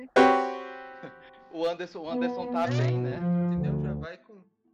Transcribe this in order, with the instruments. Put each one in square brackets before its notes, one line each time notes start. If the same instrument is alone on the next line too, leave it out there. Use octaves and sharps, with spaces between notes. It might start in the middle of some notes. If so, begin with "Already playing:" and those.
[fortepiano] C4 F#4 G4 B4 C#5
[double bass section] B3
B2
F3
D2